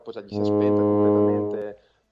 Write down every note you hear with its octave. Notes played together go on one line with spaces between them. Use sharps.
G#2